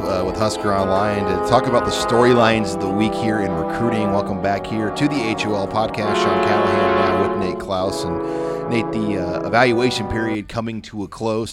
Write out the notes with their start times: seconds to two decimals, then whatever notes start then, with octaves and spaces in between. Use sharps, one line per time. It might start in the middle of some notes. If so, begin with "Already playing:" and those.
Already playing: F3 G#3 C4 E4 A4
0.71 F2 C3 E3 G#3
2.47 G2 E3 G3
4.23 G2 D#3 F#3 A#3 C#4
5.99 C#3 F#3 A3 C#4 F4
7.76 D2 C#3 E3
9.52 B2 G3 B3